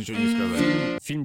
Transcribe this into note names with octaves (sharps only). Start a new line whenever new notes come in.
A#3
F3 D4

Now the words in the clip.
ничего не сказать. Фильм, фильм